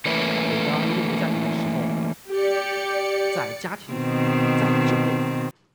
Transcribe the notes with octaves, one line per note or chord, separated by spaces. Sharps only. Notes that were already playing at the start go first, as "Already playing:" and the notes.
E3 A3 A#3 C#4 E4 B4
G4 D5 C#7
B2 D#3 C4